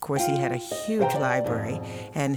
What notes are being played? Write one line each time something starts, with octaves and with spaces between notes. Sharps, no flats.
F4 G5
D#5
B2 A4 C5 E5 G5 A#5
D5
F2 G#2 B2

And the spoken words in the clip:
course, he had a huge library, and